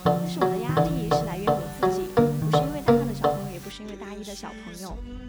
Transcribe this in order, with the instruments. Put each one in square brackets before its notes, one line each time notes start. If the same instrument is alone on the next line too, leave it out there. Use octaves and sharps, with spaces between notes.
[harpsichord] D3 [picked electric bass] F3
[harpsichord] F#3
[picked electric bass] D#3
[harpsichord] D3 [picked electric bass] E3
[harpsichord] D3
D3
F#3
[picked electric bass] D3 [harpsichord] A#3
[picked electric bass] D#3
[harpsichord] D3
[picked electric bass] C#3 [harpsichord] A#3
[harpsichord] D3